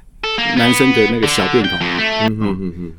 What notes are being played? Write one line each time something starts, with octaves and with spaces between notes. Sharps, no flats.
A4
A#3
B3
D3
G5
F2
A3